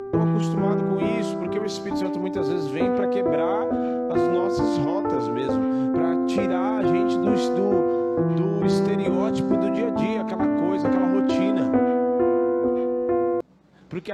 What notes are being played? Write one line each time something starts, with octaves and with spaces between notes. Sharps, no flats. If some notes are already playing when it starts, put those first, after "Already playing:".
Already playing: G4
E3
G3
E4
G4
D4
G4
B3
E4
B3
F4
D4
A4
C4
F4
C4
F4
B3
F4
E3
G3
C4
E4
A3
D4
C4
E4
B3
F4
B3
F4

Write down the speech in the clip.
estou acostumado com isso, porque o Espírito Santo muitas vezes vem para quebrar as nossas rotas mesmo, para tirar a gente do, do, do estereótipo do dia a dia, aquela coisa, aquela rotina. Porque